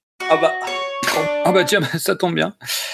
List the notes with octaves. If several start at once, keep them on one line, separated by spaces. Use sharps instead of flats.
F#4
C#5
D4